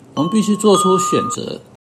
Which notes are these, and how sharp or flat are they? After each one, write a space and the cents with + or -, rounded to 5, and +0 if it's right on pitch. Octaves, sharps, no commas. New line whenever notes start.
C#6 -35
D#6 -35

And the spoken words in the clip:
我们必须做出选择。